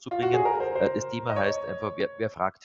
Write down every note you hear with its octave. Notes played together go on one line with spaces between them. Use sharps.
F4
F#4
G#4
A#4
C5
C5
D#5
C#5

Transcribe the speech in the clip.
zu bringen, äh, das Thema heißt einfach, wer, wer, fragt,